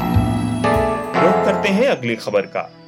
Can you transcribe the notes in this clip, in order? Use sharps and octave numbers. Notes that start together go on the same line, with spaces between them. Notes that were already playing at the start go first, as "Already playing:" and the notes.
A#1
A3 G#4 D5 A5
F2 G#3 F#4 A4 E5 F5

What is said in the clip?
रुख करते हैं अगली खबर का।